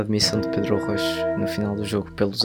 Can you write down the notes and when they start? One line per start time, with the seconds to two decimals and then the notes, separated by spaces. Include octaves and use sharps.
0.21 E2 C4 E4 A#4